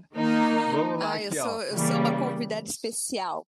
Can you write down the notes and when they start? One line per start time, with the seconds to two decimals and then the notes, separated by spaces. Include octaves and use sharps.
0.16 D#3 A#3 D#4
1.73 C#3 E3 G3 A#3